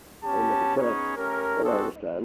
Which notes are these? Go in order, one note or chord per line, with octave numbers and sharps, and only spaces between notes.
B3 C#4 G4 A5
B3 C#4 D#4 G#4 C#5
A3 C#4 G4 A#4
A3 C4 D4 F#4 G#4 A4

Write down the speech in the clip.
أئمة السلف. والله المستعان.